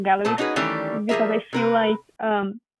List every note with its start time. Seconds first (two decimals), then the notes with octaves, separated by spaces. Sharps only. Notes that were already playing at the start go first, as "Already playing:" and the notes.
0.25 A#2 A4 C5 A5
0.38 C#4 D#4 F#4 G#4 B4
0.56 D#3 E3 G3 A3 C#4 G4
1.09 F3 G3 G#4 A#4 E5
1.53 C3 A#4 B4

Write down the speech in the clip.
galleries is because I feel like um,